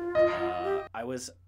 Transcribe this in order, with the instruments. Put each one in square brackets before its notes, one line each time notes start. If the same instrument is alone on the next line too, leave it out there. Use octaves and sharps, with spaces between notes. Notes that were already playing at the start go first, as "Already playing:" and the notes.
Already playing: [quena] F4
[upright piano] D#5
[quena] G4